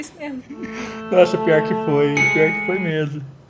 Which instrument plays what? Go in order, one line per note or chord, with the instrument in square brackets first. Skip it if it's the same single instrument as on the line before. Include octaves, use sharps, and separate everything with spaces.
[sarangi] A3
[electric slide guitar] G#3 G#4 [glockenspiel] C#7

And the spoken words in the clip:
isso mesmo. Nossa, pior que foi, pior que foi mesmo.